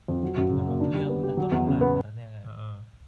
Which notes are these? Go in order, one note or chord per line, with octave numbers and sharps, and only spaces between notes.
F2
F#3
F#2
C#3
A#3
D4
G3
B3
G4
F#3
E2
C#3
B3